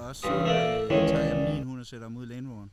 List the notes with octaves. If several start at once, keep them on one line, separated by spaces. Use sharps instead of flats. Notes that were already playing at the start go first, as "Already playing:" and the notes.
A1 G2 D#6
A3 A#3 A4 D5
C#2 D#3 E3 C#5
D5